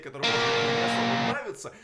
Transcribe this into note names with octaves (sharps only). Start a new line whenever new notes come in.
B1 A#3